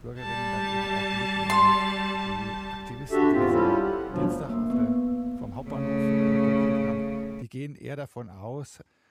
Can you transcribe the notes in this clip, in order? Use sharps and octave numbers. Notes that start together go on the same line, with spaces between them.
G3 A5
C6
D3 D4 F#4 G4 A4 E5
E2 G#2 C4 F4
G3 C#4 E4 F4 G4 A4
F#5
D2 G2 B2 F3 F#3
A#3
B3
C#3 A3